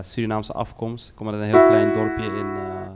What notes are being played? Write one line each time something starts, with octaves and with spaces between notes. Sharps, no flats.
E4 F#4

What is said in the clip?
Surinaamse afkomst, ik kom uit een heel klein dorpje in, eh,